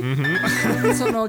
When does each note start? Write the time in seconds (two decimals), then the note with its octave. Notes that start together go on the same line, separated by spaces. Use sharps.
0.23 B2 B3 D4 A6
0.35 G#6
0.45 A6
0.56 B6